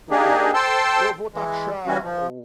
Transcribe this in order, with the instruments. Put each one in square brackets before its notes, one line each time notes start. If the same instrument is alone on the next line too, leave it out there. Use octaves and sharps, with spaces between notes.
[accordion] A#3 D4 D#4 G4 G#4
A4 C5 G5 A5 C6 E6
E3 G#3
E3 G3 C#4 F#4
F3